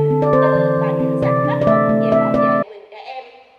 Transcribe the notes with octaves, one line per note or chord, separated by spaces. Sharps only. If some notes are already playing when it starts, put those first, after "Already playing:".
Already playing: D3 A4
C4
D5
C4 C5
E3
E3
C4
C3 D5
D4
D5
A3 E5
A3
C4 E5
C4 D5